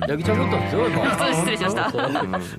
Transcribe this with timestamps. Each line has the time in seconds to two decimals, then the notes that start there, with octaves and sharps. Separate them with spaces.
0.25 G2 F3
0.74 E3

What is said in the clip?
八木ちゃんが言ったんですよ今。そう失礼しました。